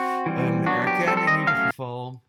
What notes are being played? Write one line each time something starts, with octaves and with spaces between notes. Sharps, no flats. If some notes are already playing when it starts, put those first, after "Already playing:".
Already playing: C4 F#4
E3 G3 C4
F#3 B3 D4 F#4
G4
G3 C4 A4
A4
D#5
F#3 A3 C#4 F5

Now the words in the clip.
um, erkennen in ieder geval.